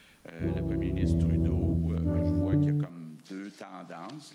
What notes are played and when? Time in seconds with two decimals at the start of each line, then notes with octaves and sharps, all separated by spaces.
0.39 C2 F#2 E3
1.02 E2
2.04 F#2 D4
2.52 D3